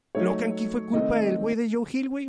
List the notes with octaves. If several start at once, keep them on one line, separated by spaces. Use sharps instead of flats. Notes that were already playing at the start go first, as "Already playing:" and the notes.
F#3 A3 D#4 C#5
D#3 A3 C4 D#4 D#5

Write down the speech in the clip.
Locan Key fue culpa del güey de Joe Hill, güey.